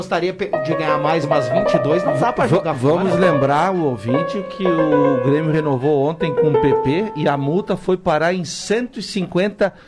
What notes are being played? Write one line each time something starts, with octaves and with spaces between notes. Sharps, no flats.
D#5
C#5
C5
C#5
D#5
E5
D#5
D5
D#5
D5
D#5
D5
C#5
D5
C5
C#5
C#5
C5
B4
C5
B4
A#4
A4
A4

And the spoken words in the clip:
gostaria de ganhar mais umas 22, não dá para jogar fora. Vamos lembrar o ouvinte que o Grêmio renovou ontem com o PP e a multa foi parar em 150